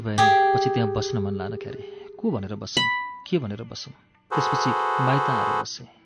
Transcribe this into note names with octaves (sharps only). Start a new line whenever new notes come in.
G4 G#4
B5
F#4 G#4 A4 B4 C5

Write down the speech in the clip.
भयो नि पछि त्यहाँ बस्न मन लान क्यारे को भनेर बस्छौँ के भनेर बस्छौँ त्यसपछि माइता आएर बसेँ।